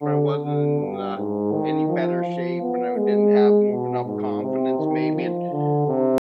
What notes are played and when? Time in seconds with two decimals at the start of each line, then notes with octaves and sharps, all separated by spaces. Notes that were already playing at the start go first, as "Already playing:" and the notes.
Already playing: D3
0.44 D3
0.81 G2
1.17 G#2
1.53 D#3
1.89 F3
2.25 F3
2.62 B3
2.98 G#3
3.70 B2
4.06 G#2
4.43 C3
4.79 D#3
5.15 F3
5.51 D3
5.87 C3